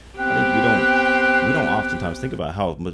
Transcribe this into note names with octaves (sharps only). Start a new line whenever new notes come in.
B3 C4 G4 G5 F#6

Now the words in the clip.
I think we don't we don't oftentimes think about how